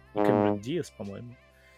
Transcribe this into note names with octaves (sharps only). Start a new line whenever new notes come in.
G#2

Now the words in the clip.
И Кэмерон Диас, по-моему.